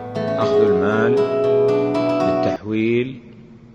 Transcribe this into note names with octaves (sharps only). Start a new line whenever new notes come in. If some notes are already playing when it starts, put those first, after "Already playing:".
Already playing: A2 B3
E3 A3
C#4
G#3 G#4
F#4
G#3
B2
G#3 E4
B2
F#3 D4
B2 E4
E4
F#3 F#4